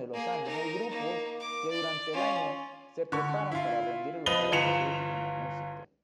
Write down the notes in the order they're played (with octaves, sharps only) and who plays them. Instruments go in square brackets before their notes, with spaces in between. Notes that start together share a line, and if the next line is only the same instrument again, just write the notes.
[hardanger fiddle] A#3 G#4
D#4 A#4
A#3 D#4
D6
D5
C#4 F4
[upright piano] D3 C#6
E4 F4
F3 B4 D#5 B5 F7 G7
G1 E3 F4 C#7 E7 F7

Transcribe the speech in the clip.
de los Andes hay grupos que durante el año se preparan para rendir el honor a Jesús con la música,